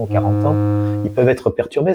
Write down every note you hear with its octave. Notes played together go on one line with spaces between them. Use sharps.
G#2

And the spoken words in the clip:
ont 40 ans, ils peuvent être perturbés.